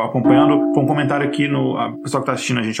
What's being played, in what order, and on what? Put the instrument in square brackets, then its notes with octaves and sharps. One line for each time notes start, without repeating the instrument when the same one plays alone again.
[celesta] D4 F4 E5